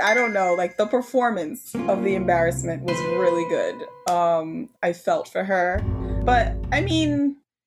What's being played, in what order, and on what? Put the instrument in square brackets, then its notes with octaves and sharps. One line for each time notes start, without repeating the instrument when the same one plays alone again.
[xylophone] G#6 C7
[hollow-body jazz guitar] A#3 C#4 F4
C2
[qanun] B4 C5 C6
[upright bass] G#1 F2
E1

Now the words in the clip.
I don't know, like the performance of the embarrassment was really good. Um, I felt for her, but I mean,